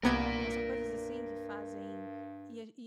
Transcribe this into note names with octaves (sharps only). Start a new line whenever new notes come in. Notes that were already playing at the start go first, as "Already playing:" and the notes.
C2 G2 A#3 B3 A#4 D5 G#6